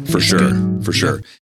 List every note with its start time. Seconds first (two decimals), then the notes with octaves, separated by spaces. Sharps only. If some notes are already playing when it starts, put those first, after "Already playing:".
Already playing: C#3
0.09 E3
0.19 G#2
0.29 F#3
0.50 G#2
0.80 G#2